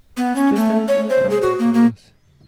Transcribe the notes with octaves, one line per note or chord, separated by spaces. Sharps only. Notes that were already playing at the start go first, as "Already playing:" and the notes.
B3
C#4
A3
C#5
C5
G#4
F#4
A#3
A#3